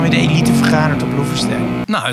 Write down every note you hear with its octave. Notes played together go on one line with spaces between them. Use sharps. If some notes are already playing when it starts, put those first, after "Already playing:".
Already playing: F#1 F2 C#3
A#3
B3
F#1 F#2 C#3 A#3
B1 B2
B1 B2 G#3
F3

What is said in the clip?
weer de elite vergaderd op Loevestein? Nou,